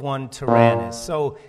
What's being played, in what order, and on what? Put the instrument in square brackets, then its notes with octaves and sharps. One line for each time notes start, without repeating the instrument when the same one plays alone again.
[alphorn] A#2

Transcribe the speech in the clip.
one Tyrannus. So